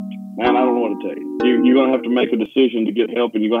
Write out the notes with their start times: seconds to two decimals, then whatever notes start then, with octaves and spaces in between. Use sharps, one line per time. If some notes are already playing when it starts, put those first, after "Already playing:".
Already playing: G3 A#3
0.45 B3 D4 F#4
1.40 B3 E4 A#4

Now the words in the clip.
man, I don't know what to tell you. you you're going to have to make a decision to get help, and you're going